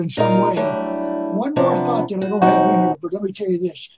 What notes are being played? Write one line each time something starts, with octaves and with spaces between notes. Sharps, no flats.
A#2 D#4 F4 A#4
F#3 G3 A3 D4 E4
C3 F3 B3 D4
F#4
D#2 B2 C4 D#4 F#4 F#5